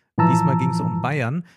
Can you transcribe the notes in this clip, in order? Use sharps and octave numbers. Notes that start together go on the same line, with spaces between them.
A2 E3 F3 A5 A#5 E6